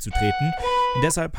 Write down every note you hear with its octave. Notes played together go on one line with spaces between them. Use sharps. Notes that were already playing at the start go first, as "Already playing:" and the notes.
F#5
B4 B5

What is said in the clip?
zu treten. Und deshalb